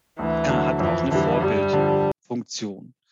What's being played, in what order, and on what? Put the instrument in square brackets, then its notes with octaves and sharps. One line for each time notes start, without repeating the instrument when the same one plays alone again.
[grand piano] D2 [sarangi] E3
[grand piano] D3 F#3
[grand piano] F2 [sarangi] E3
[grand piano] D3 G3 [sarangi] E3
[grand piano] G2 [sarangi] G3
[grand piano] D3 F3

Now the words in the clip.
äh, hat auch eine Vorbildfunktion.